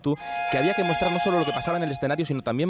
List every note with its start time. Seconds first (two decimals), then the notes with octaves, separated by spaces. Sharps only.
0.21 F5 G#5